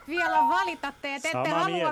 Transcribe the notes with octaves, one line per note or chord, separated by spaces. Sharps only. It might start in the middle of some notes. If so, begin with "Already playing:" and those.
F#6
F#5
A#5